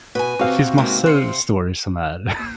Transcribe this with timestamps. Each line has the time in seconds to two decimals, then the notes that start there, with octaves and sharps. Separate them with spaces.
0.15 B2 B4 G#5
0.39 C3 C4 F#4 F5
0.78 G#2 B2 A#3
1.06 C4 C6 C7 C#7